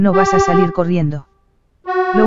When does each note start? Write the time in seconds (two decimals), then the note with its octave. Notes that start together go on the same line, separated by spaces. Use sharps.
0.12 G4
1.86 F#4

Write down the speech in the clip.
no vas a salir corriendo. Lo